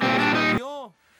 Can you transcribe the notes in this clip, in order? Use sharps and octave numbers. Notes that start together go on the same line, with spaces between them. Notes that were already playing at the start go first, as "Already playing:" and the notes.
A#2 G3 C4
D4
D#4